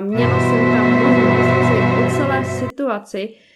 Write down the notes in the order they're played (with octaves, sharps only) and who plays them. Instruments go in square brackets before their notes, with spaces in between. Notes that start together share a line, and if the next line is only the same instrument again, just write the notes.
[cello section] G2 B2 E3 C5 E5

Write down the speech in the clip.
měla jsem tam možnost si o celé situaci